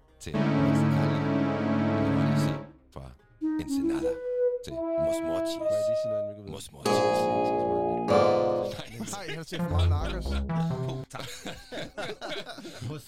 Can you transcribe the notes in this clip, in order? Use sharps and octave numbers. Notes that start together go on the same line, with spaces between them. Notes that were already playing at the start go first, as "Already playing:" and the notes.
G#2 D3 A3 C#4 D#4 E4
D#4
C#4
E4
B4
E4
D#5
A#1 G#2 G#4
G#2 B2 D3 F4 D5
F3
F2
G#1
C#2
E3
C3